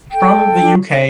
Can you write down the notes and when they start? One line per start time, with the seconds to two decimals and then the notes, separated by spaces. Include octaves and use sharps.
0.12 A4 G5
0.59 D4